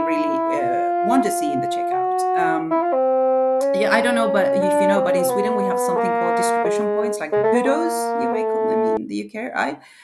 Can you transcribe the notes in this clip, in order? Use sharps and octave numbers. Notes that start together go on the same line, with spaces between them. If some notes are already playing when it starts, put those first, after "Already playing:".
Already playing: E4
F4
F4
F#4
E4
F4
C4
C#4
D4
C4
C#4
C4
B3
A#3
G#3
G#3
A3
B3
A#3
A3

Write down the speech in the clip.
really uh, want to see in the checkout. Um, yeah, I don't know, but if you know, but in Sweden we have something called distribution points, like PUDOs, you may call them in the UK, right?